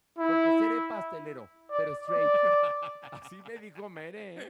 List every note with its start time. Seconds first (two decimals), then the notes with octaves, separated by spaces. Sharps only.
0.18 E4
1.71 D5
2.08 D5